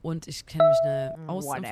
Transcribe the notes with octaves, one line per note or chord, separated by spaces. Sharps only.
E5